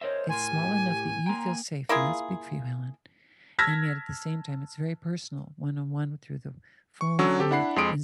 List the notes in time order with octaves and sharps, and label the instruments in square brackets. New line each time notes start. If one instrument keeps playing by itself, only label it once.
[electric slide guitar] A#4 D#5 E5 [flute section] C5 C#5
[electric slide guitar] A2 A#4 [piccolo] G#5 [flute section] C6
[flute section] G4
[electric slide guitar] A#3 G5 [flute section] A#5 C6
[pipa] A#3 E4 F4 G#4
[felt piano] A5 E6 F6 G#6 A#6 B6
[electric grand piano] C#6
D3 F#3 C#4 C#5 C#6 E6
C4 G4 A4
D4 E4 F#5 B5 C7
F2 G#3 C6 D#6 D7